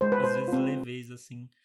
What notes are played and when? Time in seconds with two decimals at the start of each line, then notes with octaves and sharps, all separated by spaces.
0.01 G#3 C5
0.12 B4
0.24 C5
0.48 C4 F4